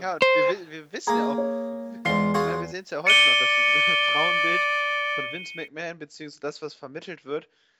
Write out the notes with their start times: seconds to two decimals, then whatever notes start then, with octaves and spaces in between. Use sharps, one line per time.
0.22 C5
1.07 A#3 G#4 A#5
1.38 C#5
2.05 E2 G#2 F4 C7 G7
2.34 F4 F#4 G#4
3.07 D5 C#7 D#7 G7